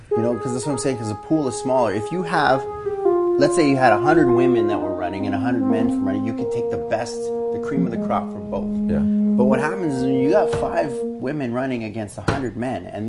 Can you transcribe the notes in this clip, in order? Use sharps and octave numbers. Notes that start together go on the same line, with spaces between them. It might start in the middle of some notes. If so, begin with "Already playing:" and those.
G#4
G#4
A#4
G#4
G#4
G#4
G4
F4
D4
D#4
C4
C4
A#3
C4
A#3
F3
G3
G#3
A#3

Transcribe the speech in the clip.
You know, because that's what I'm saying. Because the pool is smaller. If you have, let's say you had hundred women that were running and hundred men from running, you could take the best, the cream of the crop for both. Yeah. But what happens is when you got five women running against a hundred men, and